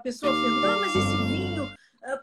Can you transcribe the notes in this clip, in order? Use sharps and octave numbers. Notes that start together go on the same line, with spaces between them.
D#2 F5 D6
G3 D5
G1 F2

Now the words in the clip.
pessoa pergunta, ah, mas esse vinho uh,